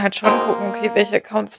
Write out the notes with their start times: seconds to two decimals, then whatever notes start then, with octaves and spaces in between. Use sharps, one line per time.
0.24 B2 G#3 A#3 C4 D#4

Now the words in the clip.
halt schon gucken: „Okay, welche Accounts